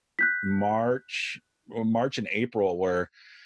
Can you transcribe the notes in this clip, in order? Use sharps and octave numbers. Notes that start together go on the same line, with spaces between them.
F#6 G6 B6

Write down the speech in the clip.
march march and april where